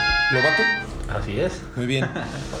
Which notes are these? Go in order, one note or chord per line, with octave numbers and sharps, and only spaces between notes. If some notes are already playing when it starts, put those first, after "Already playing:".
Already playing: F5 G#5
C4 G4 G5 A#5